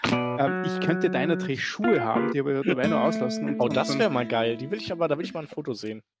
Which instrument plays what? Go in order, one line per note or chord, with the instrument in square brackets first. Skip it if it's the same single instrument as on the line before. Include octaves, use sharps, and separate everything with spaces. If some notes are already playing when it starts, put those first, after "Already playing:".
[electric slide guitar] B2 B3 D5
F#3
F4 F5
A#3 F4 G4 G#4 B4
[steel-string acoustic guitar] A3
E4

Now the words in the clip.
Ähm, ich könnte deiner Dreh Schuhe haben, die habe ich dabei noch auslassen. Und, Oh, und das wäre mal geil. Die will ich aber, da will ich mal ein Foto sehen.